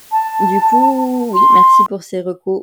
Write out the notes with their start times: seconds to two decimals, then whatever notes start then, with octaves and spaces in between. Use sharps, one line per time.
0.12 A5
1.34 C6